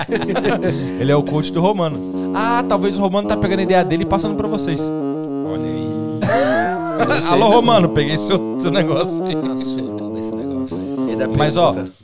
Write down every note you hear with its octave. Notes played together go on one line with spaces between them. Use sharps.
F#2
E2
F#2
E2
F#2
F#2
F#2
G#2
A2
F#3
E3
D#3
E3
D#3
C#3
D#3
C#3
D#3
C#3
D#3
C#3
D#3
C#3
C3
A2
F#3
E3
D#3
D#3
E3
C#3
A2
A2
G#2
A2
G#2
A2
C3
C#3
D#3
E3
F#3
E3
F#3
D#3
C3
C3
G#2
G#2
A2
A2
C#3
C3
E2
F#2
C#3
C3
A2
F#2